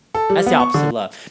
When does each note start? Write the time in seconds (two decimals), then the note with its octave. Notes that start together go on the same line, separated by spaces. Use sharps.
0.15 A4
0.30 G3
0.46 B3
0.60 C#6
0.74 D3